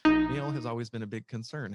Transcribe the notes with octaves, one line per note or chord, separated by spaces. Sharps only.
A#1 D#4